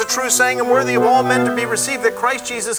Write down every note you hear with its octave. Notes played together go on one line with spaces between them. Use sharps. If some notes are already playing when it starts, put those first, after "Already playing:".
Already playing: C5 E5
B3
B2
B3
B4
B2 A4 C5
B3
A4 C5
B2 C5 E5
E5 G5
B3 F5 A5
E5 G5
B2 B4 D5
B3
G3
B3
F2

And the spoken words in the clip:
a true saying and worthy of all men to be received that Christ Jesus